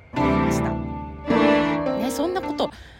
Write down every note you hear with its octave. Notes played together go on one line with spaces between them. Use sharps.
D2 C3 E3 G3 D4
E3 A3 A#3 D4
C4
D4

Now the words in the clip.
やりました。ね、そんなこと